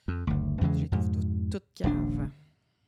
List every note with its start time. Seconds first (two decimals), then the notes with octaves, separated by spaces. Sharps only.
0.08 F2
0.27 F#1 D2
0.61 E2 C#3 E3 G#3
0.92 F2 G#2 B2
1.84 D#1 A#1 D4